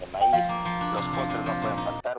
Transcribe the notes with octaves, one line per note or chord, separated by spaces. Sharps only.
G5
F3 F5
A#3
F3
D4
C3
F3
C3
F3
A#2
D#4